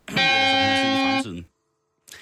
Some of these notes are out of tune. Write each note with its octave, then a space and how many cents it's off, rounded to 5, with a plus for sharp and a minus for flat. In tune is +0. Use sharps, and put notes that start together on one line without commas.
C#4 -40 G5 +0